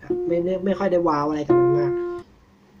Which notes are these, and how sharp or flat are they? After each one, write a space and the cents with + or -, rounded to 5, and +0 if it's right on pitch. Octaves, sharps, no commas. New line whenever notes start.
F4 +35
F4 +5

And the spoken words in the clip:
ไม่ไม่ไม่ค่อยได้ว้าวอะไรกับมันมาก